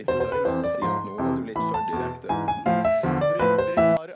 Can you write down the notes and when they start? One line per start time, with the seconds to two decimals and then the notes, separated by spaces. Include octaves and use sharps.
0.08 E2 B2 C5
0.20 C5
0.32 B4
0.45 F2 E3 C5
0.64 D5
0.82 G#2 F3 C6
1.18 F2 C3 E3
1.56 A2 E3 B5
1.74 A5
1.93 E2 B2
2.29 G#2 E3 G#5
2.48 G#5
2.66 A2 F3 F5
2.85 E5
3.03 E2 D3 F3
3.21 D5
3.39 A2 F3 B4
3.58 C5
3.77 A2 E3 E5